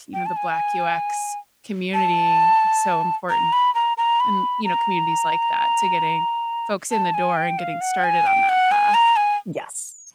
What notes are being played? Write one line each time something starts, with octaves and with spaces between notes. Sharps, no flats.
G5
A5
G#5
A5
A#5
B5
A#5
A#5
B5
A#5
A5
G#5
G5
F5
F#5
G#5
G5
F#5
G#5
A#5
G#5